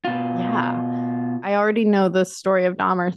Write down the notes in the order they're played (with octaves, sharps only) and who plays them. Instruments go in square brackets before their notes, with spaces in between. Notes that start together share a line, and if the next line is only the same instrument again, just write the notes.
[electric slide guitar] B2 F4